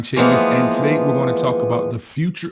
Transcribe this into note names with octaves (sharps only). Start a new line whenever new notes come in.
E3 F3 G#3 A#3 B3